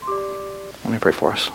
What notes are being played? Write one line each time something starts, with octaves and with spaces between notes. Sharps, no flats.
C6
G4 D5 D6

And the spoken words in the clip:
Let me pray for us.